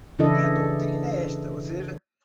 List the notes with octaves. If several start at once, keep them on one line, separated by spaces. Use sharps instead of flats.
C#3 E3 D4 E4 A4 D#5